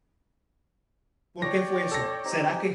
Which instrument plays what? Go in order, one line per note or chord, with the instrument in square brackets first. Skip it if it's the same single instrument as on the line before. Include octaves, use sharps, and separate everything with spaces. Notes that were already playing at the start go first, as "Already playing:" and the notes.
[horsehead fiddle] C#5 [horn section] D5 G5 [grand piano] A#6
[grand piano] A4 A#6
[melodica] C4 D#4 G4